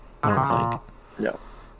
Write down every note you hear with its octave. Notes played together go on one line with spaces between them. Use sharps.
D3
G#3
C3
C#3
A#2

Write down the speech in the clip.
i don't think No.